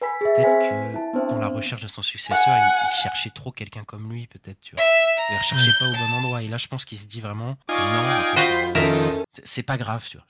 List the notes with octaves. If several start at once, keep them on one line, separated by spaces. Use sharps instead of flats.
B4 G#5 B5 B6
G#4 E5
C4 B4 C5 G#5 B6
E4 A5
B3 C4 D4 C5
F#5 G#5
E5
A#5
G6
A5
D#4 F4 D5 G#5 C#6
D5 G5
F4 F#4 C5 D#5 F5 G5 B5
F2 D#3 C#4 E4 A4 A#4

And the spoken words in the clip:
peut-être que dans la recherche de son successeur, il, il cherchait trop quelqu'un comme lui, peut-être, tu vois. Ou il recherchait Ouais. pas au bon endroit. Et là, je pense qu'il se dit vraiment que non, en fait, euh, c'est- pas grave, tu vois.